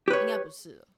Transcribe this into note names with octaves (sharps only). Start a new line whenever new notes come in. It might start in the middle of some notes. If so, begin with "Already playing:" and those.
G4 B4 C#5